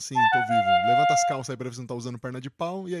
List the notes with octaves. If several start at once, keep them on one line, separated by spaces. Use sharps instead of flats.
A5
F#5
F5
F5
F5